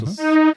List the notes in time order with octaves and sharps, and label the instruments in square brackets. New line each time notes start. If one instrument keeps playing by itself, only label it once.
[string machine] D#4